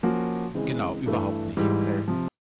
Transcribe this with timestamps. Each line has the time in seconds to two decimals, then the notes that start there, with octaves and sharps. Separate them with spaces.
0.03 F3 A#3 C#4 F#4
0.55 C#3 E3 G#3 C4
1.06 G2 E3 A3
1.57 G#2 E3 G3
2.08 C3 F3